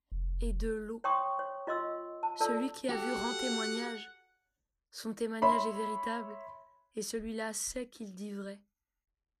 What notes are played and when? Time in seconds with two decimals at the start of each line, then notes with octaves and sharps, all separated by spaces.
0.12 F1
1.04 C#5 G5 C6 C#6 D#6
1.39 C#5
1.67 F4 D#5 C6 E6
2.23 A5
2.40 F4 A4 D5 A5 E6
2.89 F#4 G4 A4 F#5
5.42 C#5 E5 B5 C6